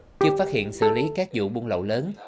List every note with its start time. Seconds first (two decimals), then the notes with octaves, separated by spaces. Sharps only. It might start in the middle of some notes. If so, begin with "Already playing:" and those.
0.21 G4
0.82 A4